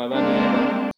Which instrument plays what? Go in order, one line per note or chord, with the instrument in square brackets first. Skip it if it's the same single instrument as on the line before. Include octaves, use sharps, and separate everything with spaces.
[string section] G#3 A#3 C4 D4